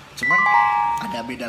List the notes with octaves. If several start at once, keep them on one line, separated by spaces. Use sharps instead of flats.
B6
C6
D6
G#5
A#5